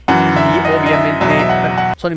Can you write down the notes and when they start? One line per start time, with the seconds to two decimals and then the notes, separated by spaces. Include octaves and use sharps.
0.08 F#2 E3 F#5
0.36 E5
0.65 D#5
0.86 D#5
0.93 E5
1.21 E2 B2 F#3 E5
1.30 D#5
1.39 E5
1.49 F#5
1.78 F#5